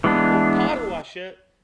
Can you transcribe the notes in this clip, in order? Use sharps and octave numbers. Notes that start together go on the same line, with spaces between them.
E3 G#3 B3 D4